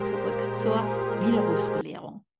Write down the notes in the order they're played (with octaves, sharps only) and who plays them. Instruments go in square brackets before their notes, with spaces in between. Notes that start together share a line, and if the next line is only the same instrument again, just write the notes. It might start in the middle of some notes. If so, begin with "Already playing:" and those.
Already playing: [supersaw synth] A#2 G#3 G4 A#4 C5
G#4
A#4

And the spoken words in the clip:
zurück zur Widerrufsbelehrung.